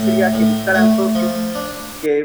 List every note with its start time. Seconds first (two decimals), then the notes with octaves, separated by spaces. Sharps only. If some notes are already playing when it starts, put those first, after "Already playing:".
Already playing: A2
0.34 A2
0.74 A3
1.15 F3
1.55 D4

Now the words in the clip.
sería que buscaran socios, que